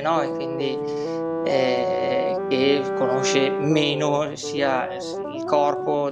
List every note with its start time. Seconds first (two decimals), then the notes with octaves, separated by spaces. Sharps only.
0.16 E3
0.61 D3
1.05 E3
1.49 F#3
2.37 G3
3.70 E3
3.92 C3
4.43 D3
4.58 E3
4.80 F#3
5.02 E3
5.13 G3
5.24 D4
5.35 E4
5.46 F#4